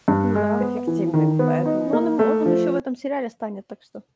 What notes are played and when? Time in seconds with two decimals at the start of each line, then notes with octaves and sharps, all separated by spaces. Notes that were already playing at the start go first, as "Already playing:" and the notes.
0.08 G2
0.35 G#3
0.60 B3
0.87 E3
1.14 D#3
1.39 B3
1.66 D#4
1.93 A#3
2.19 A3
2.46 F3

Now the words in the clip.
Ну да. эффективным, поэтому... Ну, он, им, он им еще в этом сериале станет, так что.